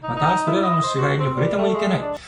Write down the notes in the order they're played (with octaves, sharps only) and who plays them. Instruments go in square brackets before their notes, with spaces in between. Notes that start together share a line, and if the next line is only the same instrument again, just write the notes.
[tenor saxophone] D#4
D#4
E4
D#5
C5
F#4
C4
G3
A3
G#3
D4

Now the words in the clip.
また、それらの死骸に触れてもいけない。